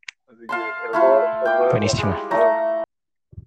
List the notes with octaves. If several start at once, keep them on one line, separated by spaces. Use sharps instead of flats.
F5 A5 C6
A3 E4 F4
G5 D6
G3 G#3
A3 A#5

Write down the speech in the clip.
Así que el robo, el robo Buenísimo. Está bueno.